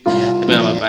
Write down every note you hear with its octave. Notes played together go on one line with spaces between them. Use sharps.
C2 F4
A#2 F3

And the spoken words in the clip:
Iya, Tapi nggak apa-apa.